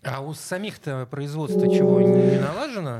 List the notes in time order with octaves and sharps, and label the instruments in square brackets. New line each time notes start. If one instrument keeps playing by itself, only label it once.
[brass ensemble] F#3 G3 G#4